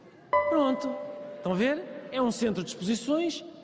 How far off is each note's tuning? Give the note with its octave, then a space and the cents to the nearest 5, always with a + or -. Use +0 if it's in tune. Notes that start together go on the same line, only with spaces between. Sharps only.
D5 +0 B5 +25